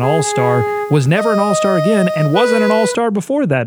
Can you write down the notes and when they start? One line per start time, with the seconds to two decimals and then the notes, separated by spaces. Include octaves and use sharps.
0.02 G#4
0.23 G#4
1.16 D#5
2.35 B4